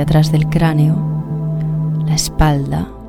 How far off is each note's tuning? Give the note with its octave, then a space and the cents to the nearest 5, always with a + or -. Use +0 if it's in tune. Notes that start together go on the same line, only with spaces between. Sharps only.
D#3 -15
D#3 +0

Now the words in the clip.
atrás del cráneo, la espalda,